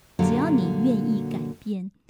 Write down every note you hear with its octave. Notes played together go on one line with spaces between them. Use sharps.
F#2 A#2 D3 F#3 A#3 G4